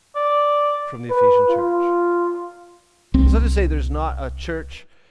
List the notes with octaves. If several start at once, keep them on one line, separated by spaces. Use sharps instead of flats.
D5
B4
F4
C2 C4